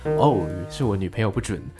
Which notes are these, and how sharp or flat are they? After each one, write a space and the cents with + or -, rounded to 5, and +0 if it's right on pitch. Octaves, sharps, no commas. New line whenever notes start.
D#3 -30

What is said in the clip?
哦，是我女朋友不准